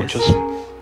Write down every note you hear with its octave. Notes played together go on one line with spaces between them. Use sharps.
C#4 G#4 A#4